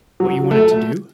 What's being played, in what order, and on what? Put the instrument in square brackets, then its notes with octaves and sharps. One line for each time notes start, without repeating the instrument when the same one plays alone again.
[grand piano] F#3
A3